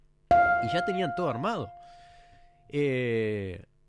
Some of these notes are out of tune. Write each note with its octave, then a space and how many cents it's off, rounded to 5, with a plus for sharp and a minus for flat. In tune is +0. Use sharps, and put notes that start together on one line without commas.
F5 +5